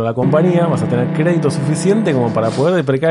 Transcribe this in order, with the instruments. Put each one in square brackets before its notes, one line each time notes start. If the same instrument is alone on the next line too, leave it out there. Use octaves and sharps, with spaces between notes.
[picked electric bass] D#3 F#3